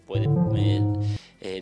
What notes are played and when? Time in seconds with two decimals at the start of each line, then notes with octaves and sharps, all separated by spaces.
0.15 A2
0.25 D3
0.36 F3
0.46 A2
0.57 G#2